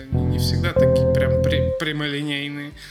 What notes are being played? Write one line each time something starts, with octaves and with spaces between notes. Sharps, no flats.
F1 B2
E1 C3 C5